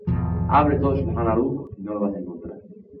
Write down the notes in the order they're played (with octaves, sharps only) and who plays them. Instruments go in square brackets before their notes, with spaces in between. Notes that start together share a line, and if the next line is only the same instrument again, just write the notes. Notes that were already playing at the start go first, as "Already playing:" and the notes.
[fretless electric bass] G#1 E2 B2 F3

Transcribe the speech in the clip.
Abre todo Shulchan Aruch y no lo vas a encontrar.